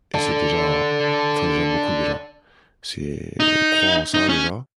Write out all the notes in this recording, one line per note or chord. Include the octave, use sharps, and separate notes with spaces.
D4 A4
D#4
D#4
C#4